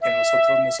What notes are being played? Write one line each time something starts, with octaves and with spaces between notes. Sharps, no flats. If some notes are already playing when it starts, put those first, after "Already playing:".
E5